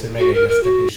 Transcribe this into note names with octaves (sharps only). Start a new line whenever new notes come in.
F#4
A#4
A#4
F#4